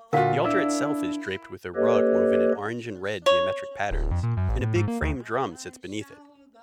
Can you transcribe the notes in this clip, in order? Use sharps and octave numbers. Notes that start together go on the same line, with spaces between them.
A#2 D3 F4 F#4 A#4 F5 F#5
D4 E4 D5 E6
A#3 G4 A4 B4 C#5 D#5
C#5
D1
F2
A#2
F#2
A1
A2
G#2
A#3
D2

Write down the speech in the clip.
The altar itself is draped with a rug woven in orange and red geometric patterns, and a big frame drum sits beneath it.